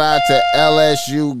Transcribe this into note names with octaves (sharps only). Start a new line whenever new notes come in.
F5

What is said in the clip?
out to LSU